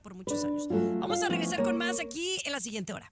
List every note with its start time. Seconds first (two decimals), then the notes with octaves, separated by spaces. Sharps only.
0.27 D4 B4
0.70 F#3 A3 C#4 F4
1.10 F4 F5
1.29 F3 A3 B3 C#4 E4
1.58 A#3 A#4 C#5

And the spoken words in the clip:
por muchos años. Vamos a regresar con más aquí en la siguiente hora.